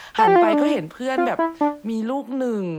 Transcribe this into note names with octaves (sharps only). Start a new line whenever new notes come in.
A4
G4
F4
E4
D4
F4
E4
D4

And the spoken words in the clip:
หันไปก็เห็นเพื่อนแบบมีลูกหนึ่ง